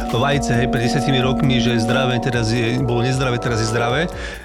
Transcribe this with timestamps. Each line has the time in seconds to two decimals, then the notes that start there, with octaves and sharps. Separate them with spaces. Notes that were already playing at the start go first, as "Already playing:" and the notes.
Already playing: A#2 F#3 C#4 D5 E5
0.11 A#3
0.35 A#2
0.56 C#4 F#5
0.80 F#3
0.91 E5
1.03 A#3
1.25 A#2 F#5
1.48 C#4
1.70 F#3
1.94 F#3
2.16 G2
2.39 G2
2.62 D3 E5
2.86 F#3
3.08 G2
3.30 G2 E5
3.53 D3
3.76 F#3
3.99 G2